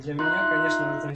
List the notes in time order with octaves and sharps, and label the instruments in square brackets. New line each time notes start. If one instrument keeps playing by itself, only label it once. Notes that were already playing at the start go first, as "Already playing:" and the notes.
[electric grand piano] D#4 F4 [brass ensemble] E5 [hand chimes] C6 F#6